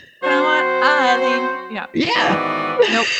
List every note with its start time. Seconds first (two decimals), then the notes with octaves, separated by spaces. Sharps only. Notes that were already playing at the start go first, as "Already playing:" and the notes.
0.23 F#3 C4 F#4 C5
2.15 G#2 D#3 E3 B3 F#4 D5